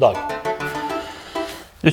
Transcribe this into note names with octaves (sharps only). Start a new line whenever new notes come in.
B3 D4
A3 C4
F#3 A3
D3 F#3
B3 D4
E4 G4
E4 G4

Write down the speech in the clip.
dag. Du